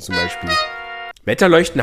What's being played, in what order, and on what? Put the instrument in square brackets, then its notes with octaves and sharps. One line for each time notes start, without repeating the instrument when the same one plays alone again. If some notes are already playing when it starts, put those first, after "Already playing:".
[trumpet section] B3 F#4 A#4 F5 [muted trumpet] B4
[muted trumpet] D#5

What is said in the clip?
zum Beispiel. Wetterleuchten